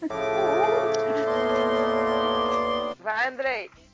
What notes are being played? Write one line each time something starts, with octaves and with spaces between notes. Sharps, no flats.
A2 C#3 F3 D6
D#2 B3 D5 C6